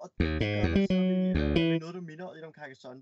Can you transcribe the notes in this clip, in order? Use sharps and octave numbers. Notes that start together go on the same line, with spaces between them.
D#2
G#2
E2
G3
F#3
D2
E3